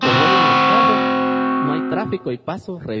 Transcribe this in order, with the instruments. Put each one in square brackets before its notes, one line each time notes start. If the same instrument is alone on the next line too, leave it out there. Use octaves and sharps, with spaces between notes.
[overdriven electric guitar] C4 F#4